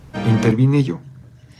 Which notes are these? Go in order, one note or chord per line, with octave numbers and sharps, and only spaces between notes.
A2 G3 A#3 D#4 G5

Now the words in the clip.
intervine yo.